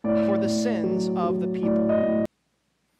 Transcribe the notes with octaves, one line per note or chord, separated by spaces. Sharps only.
A2 D5
A2
F#3
F#3
A2 D5
D#5
A2